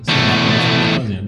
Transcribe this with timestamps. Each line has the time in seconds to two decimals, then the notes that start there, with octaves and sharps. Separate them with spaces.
0.08 E2 A3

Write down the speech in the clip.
Saber elaborado, que né? tá fazendo.